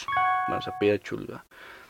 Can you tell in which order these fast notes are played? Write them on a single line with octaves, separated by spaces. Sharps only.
C#6 G#6 F#5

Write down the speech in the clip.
Bueno, se apellida ¿verdad?